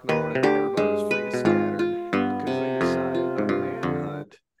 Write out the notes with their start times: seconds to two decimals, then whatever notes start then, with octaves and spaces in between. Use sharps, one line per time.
0.09 D#2 D#3 B4
0.35 C3
0.43 D2 D3 G4
0.77 G2 G#3
1.11 B4
1.34 B2
1.45 G#1 G#2 F4
1.79 F4
2.13 G2 B3
2.47 C3
2.81 F2 F4
3.14 F4
3.38 G#2
3.49 G2 F4
3.83 F2 D3